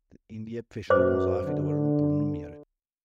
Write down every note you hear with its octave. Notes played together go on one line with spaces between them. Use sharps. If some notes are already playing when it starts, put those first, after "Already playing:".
F#2 B4 C5 D6
D3